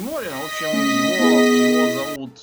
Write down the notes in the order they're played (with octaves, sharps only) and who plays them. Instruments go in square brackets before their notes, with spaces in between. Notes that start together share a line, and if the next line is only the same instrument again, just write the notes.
[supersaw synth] D#5 B6
[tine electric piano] A3 C#4
B3 E4 G#4